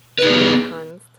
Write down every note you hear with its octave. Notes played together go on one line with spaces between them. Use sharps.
B3 D#4 G#4 B4